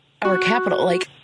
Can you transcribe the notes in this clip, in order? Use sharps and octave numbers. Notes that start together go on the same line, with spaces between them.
F#4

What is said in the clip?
our capital, like,